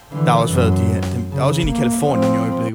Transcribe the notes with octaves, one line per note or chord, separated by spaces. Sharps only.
D3 E3
F#2
C#3
A#3
F3 C4